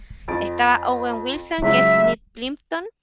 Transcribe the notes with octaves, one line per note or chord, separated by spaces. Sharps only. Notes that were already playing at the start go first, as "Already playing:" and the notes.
F2 A6 D7
C#2 F#3 E5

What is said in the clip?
Estaba Owen Wilson, que es Nick Plimpton,